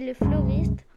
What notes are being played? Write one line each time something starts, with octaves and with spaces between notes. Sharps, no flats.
C2 F#2 G#3